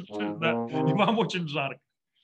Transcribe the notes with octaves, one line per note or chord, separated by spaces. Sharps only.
G#2
A#2
C3 D#3